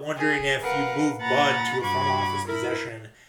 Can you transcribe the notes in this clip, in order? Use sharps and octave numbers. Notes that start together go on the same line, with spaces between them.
G#4
A#4 B4 F5 F#5
A#2 F#5 A#5 B5 A6
G2 F#4 B5 D6 G#6
E4 A#4 B5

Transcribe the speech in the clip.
wondering if you move Bud to a front office position